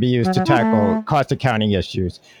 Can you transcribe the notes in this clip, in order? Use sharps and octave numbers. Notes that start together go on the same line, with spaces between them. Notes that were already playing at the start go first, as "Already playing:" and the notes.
F#3
F#3
E4
A3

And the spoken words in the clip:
be used to tackle cost accounting issues.